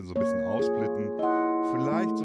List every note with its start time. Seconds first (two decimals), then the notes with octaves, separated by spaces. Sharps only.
0.16 A#3 C#5
0.59 F4 G#4
1.19 E4 D#5 F#5 C6
1.92 A3